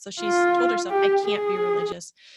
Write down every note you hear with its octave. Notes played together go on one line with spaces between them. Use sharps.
F4
G4
G#4